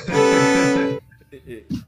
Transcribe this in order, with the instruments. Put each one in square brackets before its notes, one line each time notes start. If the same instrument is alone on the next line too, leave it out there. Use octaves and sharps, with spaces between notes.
[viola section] G3 A4 [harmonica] B3 [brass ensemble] C#4 [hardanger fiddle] B4